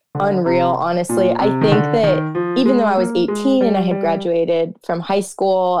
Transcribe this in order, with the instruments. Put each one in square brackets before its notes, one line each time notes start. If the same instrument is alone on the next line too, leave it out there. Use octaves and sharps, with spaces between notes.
[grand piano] D3
C3
A#2
C3
D#3
D3
D#3
F3
G#3
A#3
G#3
G3
G3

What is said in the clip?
unreal, honestly. I think that even though I was 18 and I had graduated from high school